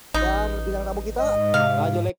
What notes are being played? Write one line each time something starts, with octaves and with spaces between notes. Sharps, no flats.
A1 D#4
G#2 D#5
C3 F5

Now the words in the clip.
dan bintang tamu kita Baju lek